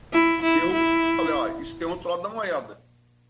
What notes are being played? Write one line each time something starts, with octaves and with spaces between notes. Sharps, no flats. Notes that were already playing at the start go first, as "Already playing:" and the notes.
E4
E4
E4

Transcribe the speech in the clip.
eu falei, ó, isso tem outro lado da moeda.